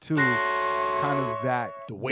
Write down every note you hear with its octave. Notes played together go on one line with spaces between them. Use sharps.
F#4 A4 C#5 E5 C6 F#6 A#6 C7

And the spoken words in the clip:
two, kind of that weight.